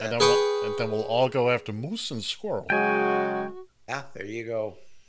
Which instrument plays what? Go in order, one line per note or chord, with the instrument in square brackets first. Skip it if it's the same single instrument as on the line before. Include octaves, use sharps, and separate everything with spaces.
[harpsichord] G#4 B4 G5 C#6 D#6
[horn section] C#3 F#3 G#3 [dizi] F#4 [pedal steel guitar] G5 G#5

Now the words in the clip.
And then we'll and then we'll all go after moose and squirrel. yeah, there you go.